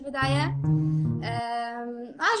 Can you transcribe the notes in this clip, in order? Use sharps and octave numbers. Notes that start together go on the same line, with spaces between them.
C#3
D#3
A#2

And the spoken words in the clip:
wydaje. A